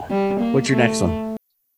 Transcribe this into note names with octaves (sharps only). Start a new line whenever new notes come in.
G3
A#3
A3